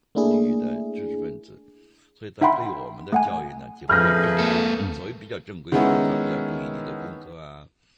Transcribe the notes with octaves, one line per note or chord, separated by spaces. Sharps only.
A3 A#3 D4 E4 G#4
D#4 E5 F#5 G5 B5 C6
A3 F#5 G#5
F2 A3 G#4 B4 F6 G6 A#6
A#3 A4
D#3 G#3 B3 C#4 E4